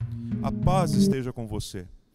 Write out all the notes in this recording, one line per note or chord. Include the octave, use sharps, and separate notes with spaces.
A#2
G#3
D3
G3